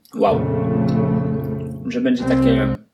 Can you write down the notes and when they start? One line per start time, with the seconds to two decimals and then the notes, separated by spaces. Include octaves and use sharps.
0.28 A#1 F2 C#3 A3
2.18 C2 C4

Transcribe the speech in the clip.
wow. Że będzie takie,